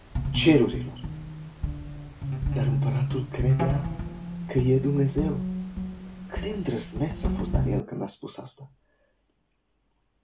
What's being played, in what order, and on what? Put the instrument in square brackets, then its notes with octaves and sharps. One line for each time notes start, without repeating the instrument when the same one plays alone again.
[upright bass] B2
C3
B2
B2
D#3
D3
C#3
C3
C3
D3
C#3
D3
C#3
C3
E3
D#3
E3
F3
F3
F#3
F#3
F3
D#3
F3
F#3
F3
C3